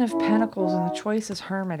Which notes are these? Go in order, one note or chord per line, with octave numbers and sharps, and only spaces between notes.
A#2 A#3 C#4 E4
D#4 F#4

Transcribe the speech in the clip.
of pentacles and the choice is hermit